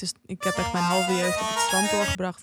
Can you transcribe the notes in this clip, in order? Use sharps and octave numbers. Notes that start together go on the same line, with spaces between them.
D5
A#3
F3
F5
B3
D#5
A3
A#4
G#5
D#4
C#4